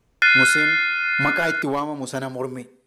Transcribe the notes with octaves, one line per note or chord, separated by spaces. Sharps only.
F6 F#6 A6 C7 D#7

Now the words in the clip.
Museen maqaa itti waamamu sana morme.